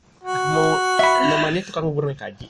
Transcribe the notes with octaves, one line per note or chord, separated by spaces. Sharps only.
F#4
E5 B5